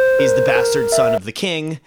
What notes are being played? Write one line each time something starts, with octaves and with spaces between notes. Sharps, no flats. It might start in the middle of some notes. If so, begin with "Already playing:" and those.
Already playing: C5
A#4
A#4
E5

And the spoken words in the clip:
he's the bastard son of the king.